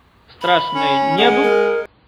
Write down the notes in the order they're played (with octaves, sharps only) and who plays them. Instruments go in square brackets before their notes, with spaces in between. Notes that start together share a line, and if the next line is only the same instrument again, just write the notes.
[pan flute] B5
[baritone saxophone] C#4
[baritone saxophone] G#3 [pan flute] F#5
[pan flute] A#4